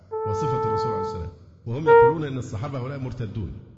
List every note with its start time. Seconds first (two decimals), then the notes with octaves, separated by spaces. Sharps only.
0.13 A4
1.87 A#4